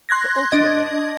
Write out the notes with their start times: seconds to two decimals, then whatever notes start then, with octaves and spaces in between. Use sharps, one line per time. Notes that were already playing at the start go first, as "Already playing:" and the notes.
0.09 C6 F#6 G#6 A#6
0.51 D4 D#5 G#6